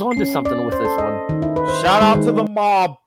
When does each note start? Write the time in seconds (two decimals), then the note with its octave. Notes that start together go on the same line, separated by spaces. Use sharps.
0.17 C#4
0.45 D5
0.72 C5
0.85 A4
0.98 D#5
1.29 D#3
1.42 E4
1.56 B4
1.68 C5
1.85 C5
2.01 G#3
2.15 D#3